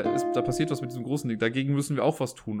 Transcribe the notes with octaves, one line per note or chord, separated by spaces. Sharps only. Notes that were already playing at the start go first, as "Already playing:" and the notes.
D#4 F4